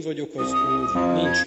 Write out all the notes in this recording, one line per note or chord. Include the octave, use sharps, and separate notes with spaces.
C2 D#6
F2
G#6